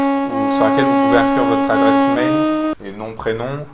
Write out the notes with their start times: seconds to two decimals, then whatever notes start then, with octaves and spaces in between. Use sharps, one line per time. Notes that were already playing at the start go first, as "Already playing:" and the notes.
Already playing: C#4
0.35 C#4
1.73 C#4
2.19 D#4